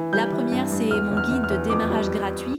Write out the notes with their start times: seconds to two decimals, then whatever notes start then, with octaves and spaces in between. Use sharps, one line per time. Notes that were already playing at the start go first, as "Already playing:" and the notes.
Already playing: E3
0.13 G3 G6
0.32 E3
0.52 G2
0.72 G2
0.91 E2 F6
1.11 E2
1.17 F6
1.31 E2
1.44 F6
1.50 E2
1.70 F2 D6
1.90 G3